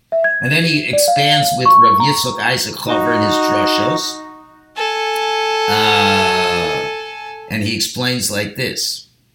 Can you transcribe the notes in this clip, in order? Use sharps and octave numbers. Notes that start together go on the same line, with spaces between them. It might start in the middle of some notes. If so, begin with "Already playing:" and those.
E5
G#6
D5
F5
C#6
A#5
D#4 F#4
A4 G#5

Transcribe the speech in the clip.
And then he expands with Rav Yitzchak Isaac Chover in his drushos. Uh, and he explains like this